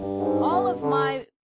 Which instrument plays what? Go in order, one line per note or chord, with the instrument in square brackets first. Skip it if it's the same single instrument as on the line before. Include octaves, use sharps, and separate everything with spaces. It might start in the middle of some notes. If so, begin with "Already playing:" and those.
Already playing: [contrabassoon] G2
[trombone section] G#2
B2
D3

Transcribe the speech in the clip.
all of my